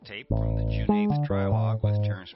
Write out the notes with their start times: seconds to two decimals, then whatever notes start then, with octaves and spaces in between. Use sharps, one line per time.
0.30 A1
0.89 G#3
1.10 D3
1.30 G2
1.52 A2
1.83 G#2